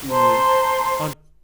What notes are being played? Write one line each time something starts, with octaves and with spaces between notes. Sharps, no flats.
C5 A5 A#5 C6